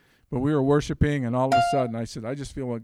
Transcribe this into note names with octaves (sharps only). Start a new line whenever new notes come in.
F5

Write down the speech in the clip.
but we were worshiping, and all of a sudden, I said, "I just feel what